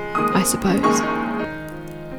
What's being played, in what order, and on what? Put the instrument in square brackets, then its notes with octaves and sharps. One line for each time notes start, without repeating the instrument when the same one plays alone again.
[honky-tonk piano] D#2 D#3 G#3 D#6
D#2 D#3 G#3 C#6